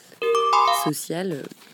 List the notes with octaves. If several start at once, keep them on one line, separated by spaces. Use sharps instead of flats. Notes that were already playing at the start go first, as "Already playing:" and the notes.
G4 A#4
D6
G#5 B5 C6 D#6 C7
F5 G#5